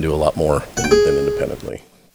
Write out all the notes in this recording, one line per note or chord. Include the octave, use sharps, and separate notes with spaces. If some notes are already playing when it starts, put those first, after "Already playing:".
F#5
G5
G#4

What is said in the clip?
do a lot more than than independently